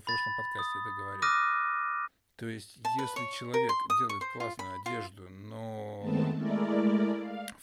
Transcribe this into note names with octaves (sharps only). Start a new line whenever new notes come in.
B5 A6
D#6
D6 D#6 F6 F#6 A#6 D#7
A5
B4
C#5
A#4
C6
D#6
C#6
C5
F4
B5
F4
D#3 G#3 A3 B3 C4 A5
G#3 A3 E4 A#4 D5
F5